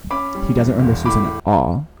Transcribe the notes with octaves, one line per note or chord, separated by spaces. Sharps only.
C#4 B5 D6
G3
E2
E1
A2 B5 D6